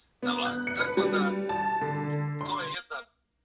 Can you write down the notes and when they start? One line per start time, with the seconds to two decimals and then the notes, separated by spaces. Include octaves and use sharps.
0.23 B3
0.45 F#6
0.67 C#7
0.79 B4
0.97 G3
1.49 A5
1.81 D3
2.41 C6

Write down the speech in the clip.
na vlasti. Tako da, to je jedna